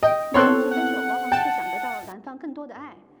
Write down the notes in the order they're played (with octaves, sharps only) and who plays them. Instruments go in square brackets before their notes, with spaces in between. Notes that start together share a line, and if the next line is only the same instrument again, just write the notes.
[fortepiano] D#5 [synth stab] G5
[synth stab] B3 C4 A4 [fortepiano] C#5 C6 F#6
[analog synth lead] F#5
[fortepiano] G5 [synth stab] A5